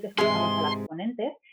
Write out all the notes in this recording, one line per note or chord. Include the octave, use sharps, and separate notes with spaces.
G#2 C3 E3 G#3 G#4 C6